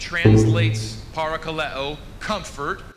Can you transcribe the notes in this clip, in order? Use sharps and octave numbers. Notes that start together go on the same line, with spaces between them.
A#1 A2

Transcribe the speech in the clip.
translates parakaleo, comfort,